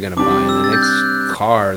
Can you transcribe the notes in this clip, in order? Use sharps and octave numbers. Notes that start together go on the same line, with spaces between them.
C3 G3 D4 G4 D6
E6
A6
G6
F#6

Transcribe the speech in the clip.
gonna buy, the next car,